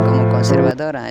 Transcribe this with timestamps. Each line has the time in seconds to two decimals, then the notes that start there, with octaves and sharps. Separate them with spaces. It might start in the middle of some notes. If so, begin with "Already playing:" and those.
Already playing: A2 F3 E4
0.49 C#3 F3